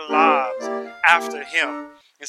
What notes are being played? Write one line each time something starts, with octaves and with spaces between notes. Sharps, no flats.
A#3 D4 G4 A#4
C5
C5
A#3 E4 G4 D5
F5
A5
A#3 E4 G4 G5
G5
F5
D4 A4 A#5